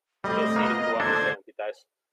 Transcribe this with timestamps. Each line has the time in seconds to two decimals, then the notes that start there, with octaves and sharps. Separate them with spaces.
0.24 G3 A3 C4 D#5
0.56 A#3 B3 F4 A#5
1.00 D3 A#3 D4 A4 C5 G#6